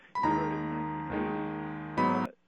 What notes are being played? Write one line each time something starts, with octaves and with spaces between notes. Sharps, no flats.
B5
D#2 D#3 G#3 D#4 A#5
D#2 D#3 G#3 D#4
G#2 F#3 B3 D#4 B5